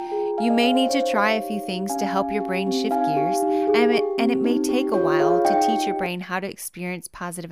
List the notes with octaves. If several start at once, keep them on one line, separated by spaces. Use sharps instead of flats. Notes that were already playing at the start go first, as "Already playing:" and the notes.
Already playing: F4 G5 A#5
G#4
G#4 F5 G#5
D#5 G5
C#4 C#5 F5
C5 D#5
D#4 C#5 F5
G4
D#4
G4
C#4 F5 G#5
G4
G4
C4
D#4 F5 G#5
G4
D#4
G#4
G4
C4
D#4
G4
F4 C#5
G#4 C#5 F5
D#4 D#5 G5
G4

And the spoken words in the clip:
You may need to try a few things to help your brain shift gears, and it, and it may take a while to teach your brain how to experience positive